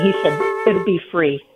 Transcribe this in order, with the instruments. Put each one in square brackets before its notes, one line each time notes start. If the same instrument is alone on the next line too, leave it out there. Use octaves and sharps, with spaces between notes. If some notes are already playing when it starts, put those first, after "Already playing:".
Already playing: [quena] A4 [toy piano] D5
[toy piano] G4
G4
G4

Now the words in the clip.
he said, "It'll be free."